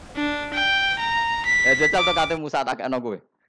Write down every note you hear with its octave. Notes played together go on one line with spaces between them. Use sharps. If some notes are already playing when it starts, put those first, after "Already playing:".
D4
G5
A#5
B6
D6